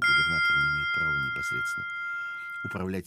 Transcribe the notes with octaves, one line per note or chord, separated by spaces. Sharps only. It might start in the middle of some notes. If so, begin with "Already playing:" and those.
F6 C7